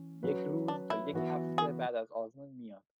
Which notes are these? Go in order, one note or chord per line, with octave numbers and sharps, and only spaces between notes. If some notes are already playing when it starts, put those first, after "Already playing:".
Already playing: E3 C#4
F#3 C#4 F#4 B4
D4
E4
E3 B3 F#4 B4 E5
G#4